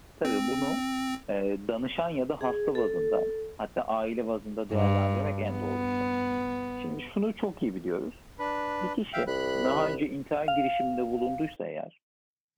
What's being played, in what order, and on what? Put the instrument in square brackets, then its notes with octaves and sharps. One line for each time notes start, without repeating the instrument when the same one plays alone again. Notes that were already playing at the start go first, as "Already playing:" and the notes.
[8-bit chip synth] C4
[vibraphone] G#4
A4
[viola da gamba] G2
B3
[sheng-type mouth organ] D4 B4
E5 F5 G5
[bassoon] C2 [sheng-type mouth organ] B5 F#6
[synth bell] F5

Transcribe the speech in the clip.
tabii bunu e, danışan ya da hasta bazında hatta aile bazında değerlendirmek en doğrusu. Şimdi şunu çok iyi biliyoruz. Bir kişi daha önce intihar girişiminde bulunduysa eğer